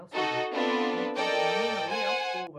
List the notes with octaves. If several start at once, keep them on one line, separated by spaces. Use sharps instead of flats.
D#4 F#4 A4
B3 C4 D4 F4 A4 B4
A4 A#4 D5 D#5 G5
C5 F#5 G#5